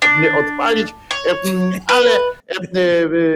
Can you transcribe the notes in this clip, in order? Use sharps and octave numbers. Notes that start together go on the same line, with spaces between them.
D4
C#5
B4